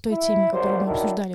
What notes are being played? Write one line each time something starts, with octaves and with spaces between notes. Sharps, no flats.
E4
G#1 B2 F#3 G3 C5
D#3 F#3 D4 E4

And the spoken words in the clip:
той теме, которую мы обсуждали,